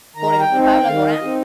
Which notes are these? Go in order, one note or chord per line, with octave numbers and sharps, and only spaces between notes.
D#3 A#5
G5
C4 D#4
G5
D#3 F5
D#5
C4 D#4